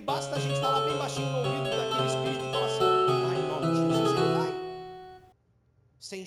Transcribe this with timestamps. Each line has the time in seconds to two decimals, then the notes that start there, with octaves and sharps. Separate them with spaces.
0.08 C#3
0.35 C#3 C5
0.49 C#5
0.62 C#3 A4
0.76 A4
0.89 C#3 C5
1.16 C#3 C5
1.44 C3 C#5
1.65 C#5
1.71 A3 C5
1.91 A4
1.98 C3 C5
2.12 C5
2.25 C3 C5
2.40 C5
2.53 A3 C#5
2.80 F#3 A4
3.07 C3 G#4
3.35 C3
3.62 E3
3.90 C3 A4
4.05 G#4
4.17 E3 F#4